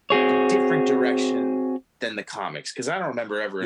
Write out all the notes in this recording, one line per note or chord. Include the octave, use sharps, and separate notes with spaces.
C4 F#4 G#4 C#5